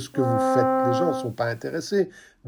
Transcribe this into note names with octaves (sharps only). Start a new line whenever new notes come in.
C4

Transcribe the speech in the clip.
ce que vous faites. Les gens ne sont pas intéressés